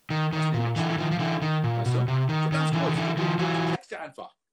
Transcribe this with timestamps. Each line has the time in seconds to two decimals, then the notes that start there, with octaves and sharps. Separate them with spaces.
0.10 D#3
0.32 D#3
0.54 A#2
0.76 D3 E3
0.91 E3
0.98 D#3 F3
1.11 F3
1.19 D3 E3
1.42 D#3
1.64 A#2
1.86 B2
2.08 C3
2.29 D#3
2.52 D#3
2.73 D3 E3
2.89 D#3
2.95 D3 E3
3.17 D#3 F3
3.39 E3 F#3